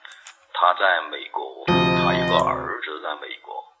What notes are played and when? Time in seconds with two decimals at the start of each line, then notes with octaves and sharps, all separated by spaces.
1.68 D2 C3 F3 D#5